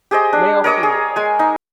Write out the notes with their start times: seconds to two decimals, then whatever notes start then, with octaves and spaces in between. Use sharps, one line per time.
0.11 G4 G#4 C5 D#5
0.33 D4
0.64 A#4 C#5 D#5 D6
0.83 G#4
1.16 G#3 G#5
1.39 D#4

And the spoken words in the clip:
male female.